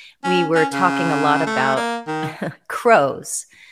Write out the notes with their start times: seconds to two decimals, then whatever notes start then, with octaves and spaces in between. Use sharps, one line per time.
0.24 C#4
0.55 C#4
0.73 C#3
1.47 A3
1.76 A#3
2.07 D#3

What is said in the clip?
We were talking a lot about crows.